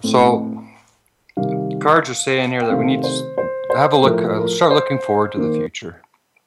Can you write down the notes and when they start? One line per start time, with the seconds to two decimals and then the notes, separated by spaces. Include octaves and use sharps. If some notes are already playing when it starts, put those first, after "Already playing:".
0.04 A2 A3 C4
1.37 C3 D#3 G3 F5
2.61 G5
2.70 C3 D#3 A3 C4 F5
3.04 C5
3.38 C5
3.70 C5
4.03 A2 F3 A3 A#4
4.37 A#4
4.71 C5
5.37 D#3 A#3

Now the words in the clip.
so cards are saying here that we need to have a look, uh, start looking forward to the future,